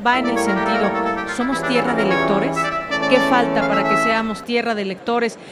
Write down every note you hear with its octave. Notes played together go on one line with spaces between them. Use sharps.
A2 G3 A#3 E4 E5
D5
C#5
A#4
G4
A4
A#4
C#5
A4
A4
G4
F4
E4
E2 E3 G3 C#4 E4 F4
D4
A4
A#4
A#4
C#5
E5
D5
E5
E2 E3 A3 C#4 D5
D5
D5
F5
E5
E5